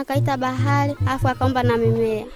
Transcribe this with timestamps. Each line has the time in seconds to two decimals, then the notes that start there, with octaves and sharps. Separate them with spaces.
0.15 A#2
0.58 A2
0.70 A#2
0.83 A2
1.00 G2
1.21 A2
1.42 G2
1.63 A2
1.84 A#2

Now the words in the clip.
akaita bahari, alafu akaumba na mimea.